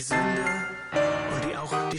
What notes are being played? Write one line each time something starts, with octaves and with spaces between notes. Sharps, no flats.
D2 C3 D#5 A5 A6 C7
F6 C7
A1 D2 D#4 D5
D#3 G4 F#5 D#6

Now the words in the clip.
Sünder und die auch die